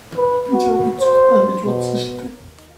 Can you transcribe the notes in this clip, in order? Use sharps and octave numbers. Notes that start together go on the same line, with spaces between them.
B4
F#4
C5
B2